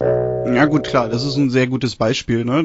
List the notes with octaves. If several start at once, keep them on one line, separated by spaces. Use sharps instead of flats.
B1